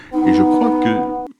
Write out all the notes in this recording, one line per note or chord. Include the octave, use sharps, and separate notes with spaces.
B3 D#4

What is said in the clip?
Et je crois que,